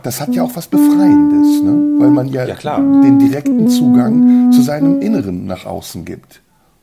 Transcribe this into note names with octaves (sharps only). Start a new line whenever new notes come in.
B3
D4
C#4
C#4
B3
A3
B3
A3
B3
C#4